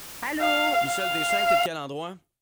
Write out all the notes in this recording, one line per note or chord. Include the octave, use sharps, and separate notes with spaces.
F5
F5